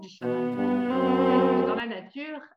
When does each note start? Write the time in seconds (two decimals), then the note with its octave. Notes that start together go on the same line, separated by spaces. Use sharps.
0.22 B2 B3
0.56 G2 B3
0.90 F#2 C4